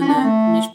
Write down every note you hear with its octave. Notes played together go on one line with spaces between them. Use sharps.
C#4
D4
C4
A3